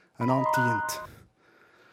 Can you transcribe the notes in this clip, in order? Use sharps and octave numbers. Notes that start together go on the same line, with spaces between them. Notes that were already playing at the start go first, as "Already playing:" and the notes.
B5
A#5
D#5
C6
F#6